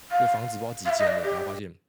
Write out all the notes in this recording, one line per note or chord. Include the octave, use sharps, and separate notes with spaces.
F5
F5
E5
D#5
D5
G4